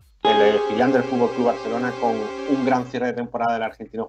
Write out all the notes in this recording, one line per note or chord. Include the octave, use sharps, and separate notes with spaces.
C#4 G4 G#4 C5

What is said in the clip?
el eh, filial del Fútbol Club Barcelona con un gran cierre de temporada del argentino